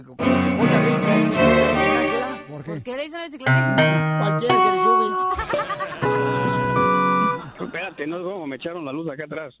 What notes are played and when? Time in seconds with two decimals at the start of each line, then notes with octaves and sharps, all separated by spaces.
0.19 F#2 C#3 B3 C4
0.58 C3 D#3 F#3 G#3 A#3 B3
1.01 D#3 G#3 A3 D#4
1.33 D#2 D3 F#4 C5 E5
1.74 D#4 G4 C#5
2.08 D4
3.46 C3
3.78 D#3
4.50 F#4
5.54 D5
6.02 B1 C#3 G#4 B4
6.76 C#3 F#3 B3 D6